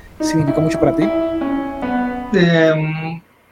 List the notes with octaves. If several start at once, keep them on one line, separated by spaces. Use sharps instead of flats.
D#4
E4
E4
E4
C#4
B3